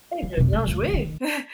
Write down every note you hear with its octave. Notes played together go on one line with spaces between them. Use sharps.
E3
F2 B2
A3
D2 F3
D#3